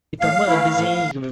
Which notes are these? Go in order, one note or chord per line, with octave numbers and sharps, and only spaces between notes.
A2 F5
E3 A3 E4
A2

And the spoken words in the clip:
Então, mano, eu desenhei